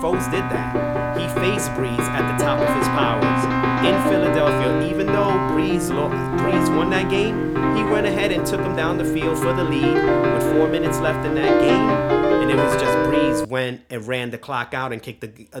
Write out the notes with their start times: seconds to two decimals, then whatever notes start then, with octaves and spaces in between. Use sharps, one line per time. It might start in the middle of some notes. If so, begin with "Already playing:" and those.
Already playing: C4
0.13 B2
0.34 B2
0.54 B2
0.75 B2 D4
0.96 B2
1.16 B2
1.36 B2
1.57 B2
1.78 B2
1.98 B2
2.19 B2
2.39 B2 D4
2.58 B2 D4
2.67 C4
2.81 B2
2.95 D4
3.02 B2
3.22 B2 C4
3.43 B2
3.50 C4
3.63 B2
3.77 C4
3.84 B2 D4
3.92 C4
4.05 D#3 D4
4.25 C3
4.47 C3
4.67 D#3
4.88 D#3
5.08 C3
5.29 C3
5.49 D#3
5.69 F3
5.91 C3
6.11 C3
6.32 F3
6.38 C4
6.45 D4
6.52 F3 C4 D#4
6.73 C3
6.93 C3
7.15 F3
7.35 D#3
7.55 C3
7.63 C4 D#4
7.76 C3
7.86 D#4
7.90 D4 F4
7.97 D#3
8.18 D#3
8.38 C3
8.58 C3
8.80 D#3
9.00 D#3
9.21 C3
9.42 C3
9.62 D#3
9.82 D#3 F4
9.95 G4
10.03 C3 D4 F4
10.24 C3
10.45 D#3
10.66 D#3
10.85 C3
11.07 C3
11.27 D#3
11.43 G4
11.47 D#3 D4 F4
11.68 C3 C4 D#4
11.89 C3 D4
12.09 D#3 F4 G#4
12.23 D5
12.30 D#3 G#4 C5
12.51 C3
12.57 B4 D5
12.72 C3
12.85 B4 D5
12.92 D#3
13.12 D#3 B4 D5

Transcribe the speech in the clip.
Foles did that he faced Brees at the top of his powers in Philadelphia. Even though Brees, lo- Brees won that game, he went ahead and took him down the field for the lead with four minutes left in that game. And it was just Brees went and ran the clock out and kicked the, uh,